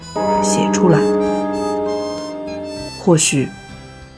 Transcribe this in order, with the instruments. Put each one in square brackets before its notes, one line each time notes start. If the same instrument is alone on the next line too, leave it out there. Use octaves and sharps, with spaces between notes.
[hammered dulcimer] G2 D#4 [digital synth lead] G#4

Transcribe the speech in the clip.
写出来。或许。